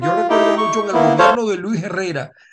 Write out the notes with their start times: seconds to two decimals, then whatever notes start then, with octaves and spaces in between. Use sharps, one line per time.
0.02 F4
0.30 D#4 E4 G4 G5
0.58 C#6
0.93 A#3 B3 E4
1.19 A4 C5 C#5 F5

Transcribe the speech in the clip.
Yo recuerdo mucho en el gobierno de Luis Herrera,